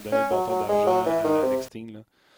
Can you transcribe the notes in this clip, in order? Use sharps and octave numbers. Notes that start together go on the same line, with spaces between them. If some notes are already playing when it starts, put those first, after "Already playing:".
C#4
F#3
F#3
G#3
F#3
E3
D#3
C3